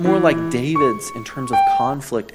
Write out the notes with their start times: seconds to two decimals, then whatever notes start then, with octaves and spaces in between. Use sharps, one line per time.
0.05 E3
0.75 C#6
1.53 G5